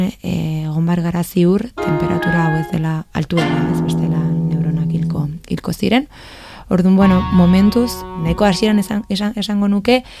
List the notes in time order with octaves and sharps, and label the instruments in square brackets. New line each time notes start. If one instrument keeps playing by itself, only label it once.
[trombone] D#4 [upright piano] F4 G#4
[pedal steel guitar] G#5
[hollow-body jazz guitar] E2 D4 E4 F4 F5 C6
[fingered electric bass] D#1 C3 D#3 [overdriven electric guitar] F#3 [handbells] A#5 C#6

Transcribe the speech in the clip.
e, egon bar gara ziur, temperatura hau ez dela altuegia, ez, bestela neuronak hilko, hilko ziren. Orduan, bueno, momentuz, nahiko hasieran esan, esan, esango nuke,